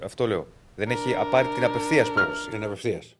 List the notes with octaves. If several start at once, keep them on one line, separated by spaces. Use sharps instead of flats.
D4 A#4
F6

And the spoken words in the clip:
Αυτό λέω. Δεν έχει πάρει την απευθείας πρόκληση. Την απευθείας.